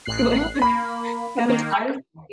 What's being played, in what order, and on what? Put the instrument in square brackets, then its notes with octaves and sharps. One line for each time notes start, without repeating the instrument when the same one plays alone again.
[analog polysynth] A1 F#6 C7
[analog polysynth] A#3 [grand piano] B5
[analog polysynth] D#3 A#3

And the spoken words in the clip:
genau. Ganz